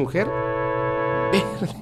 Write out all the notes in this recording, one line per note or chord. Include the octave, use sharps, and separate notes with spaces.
E4 A4 B4 C#5